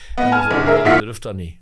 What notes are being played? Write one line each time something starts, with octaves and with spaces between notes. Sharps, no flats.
B3 D#5
G#5 A5 F6
A#1 D3
G#4 A#4 E5
A#2 D#3 F4 E5 F#5 B6